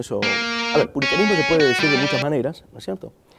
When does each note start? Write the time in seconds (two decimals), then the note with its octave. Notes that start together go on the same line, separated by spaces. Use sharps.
0.23 A#3
1.02 C#4
1.60 F#4
1.79 G3 D5